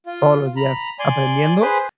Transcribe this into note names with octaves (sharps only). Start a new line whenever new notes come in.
F4
A#5 B5
D5 G#5 C6
G#4 B4 C5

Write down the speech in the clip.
todos los días aprendiendo.